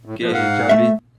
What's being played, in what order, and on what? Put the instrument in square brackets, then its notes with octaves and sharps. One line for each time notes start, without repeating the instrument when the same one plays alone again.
[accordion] A2
F3
G#2 F5 F#5
[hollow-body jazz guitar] A3 E5